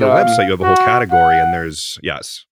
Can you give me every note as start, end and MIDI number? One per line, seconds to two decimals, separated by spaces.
0.11 0.45 77
0.63 0.98 66
1.12 1.56 78